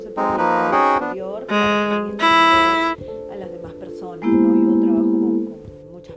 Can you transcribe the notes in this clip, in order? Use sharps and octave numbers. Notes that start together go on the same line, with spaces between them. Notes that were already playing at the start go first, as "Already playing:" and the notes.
G#3 C4 D#4
F3 A#3 D#4 B4
C#4 D#4 F#4 G#4 F#5 G5
B3 D4
G#3
E4
G#3 A#3 B3 E4 G4